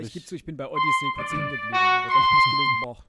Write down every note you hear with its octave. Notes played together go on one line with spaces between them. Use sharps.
C6
D5
F#4
C6